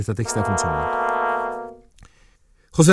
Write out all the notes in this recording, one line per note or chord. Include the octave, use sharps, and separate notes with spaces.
B2 A3 A#3